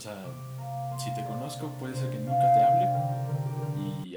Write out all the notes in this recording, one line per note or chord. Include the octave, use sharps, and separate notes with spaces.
C3 D6
A#3 A#5
A#3 C6
C3 D5
D4 A#4
C3 C5
D4 F5
G5
C3 G5
D5
D3 A#4
G4
D3 A#4
G4
G4
D3 A#4